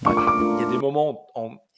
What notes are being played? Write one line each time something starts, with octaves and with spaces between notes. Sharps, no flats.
A3 D4 F4 A#4 C#6
D6
D6
A3 D4 F4 A#4